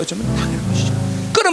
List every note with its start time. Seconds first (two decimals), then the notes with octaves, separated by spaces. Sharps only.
0.22 C2 E3 A3
0.63 G#1 C3 F#3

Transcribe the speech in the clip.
어쩌면 당연한 것이죠. 그건